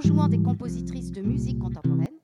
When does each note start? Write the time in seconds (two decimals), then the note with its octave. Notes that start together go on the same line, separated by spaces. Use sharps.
0.04 G#2 E3 G3
0.64 C2 C3 F3
1.24 C2 A#2 G3
1.84 C3 E3